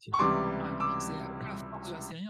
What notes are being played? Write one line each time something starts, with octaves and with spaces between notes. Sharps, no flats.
C#6
C#2 C3 E3 G3 C6 D6
D6 E6